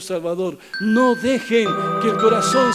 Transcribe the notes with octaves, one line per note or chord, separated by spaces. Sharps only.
G6
E3 G3 G4 D#6
E6
B5 A6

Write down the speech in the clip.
Salvador. No dejen que el corazón